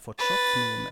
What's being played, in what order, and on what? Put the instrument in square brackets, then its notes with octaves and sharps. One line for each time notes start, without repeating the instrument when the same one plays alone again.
[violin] B4 A6